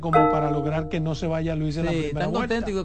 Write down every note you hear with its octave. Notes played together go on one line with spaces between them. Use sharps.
D#4 A#4 F5 E6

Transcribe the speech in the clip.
como para lograr que no se vaya Luis en la primera están contentos